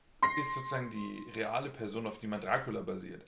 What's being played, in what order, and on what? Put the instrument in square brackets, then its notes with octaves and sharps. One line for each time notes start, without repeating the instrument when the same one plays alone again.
[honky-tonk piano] C6 A#6 C7